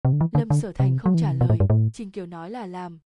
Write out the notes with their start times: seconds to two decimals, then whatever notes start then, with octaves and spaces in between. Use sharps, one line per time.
0.05 C3
0.13 D3
0.21 E3
0.35 D3
0.50 D3
0.80 C3
1.06 F#3
1.14 E3
1.24 D3
1.31 C3
1.41 B2
1.50 A2
1.60 G2
1.70 A2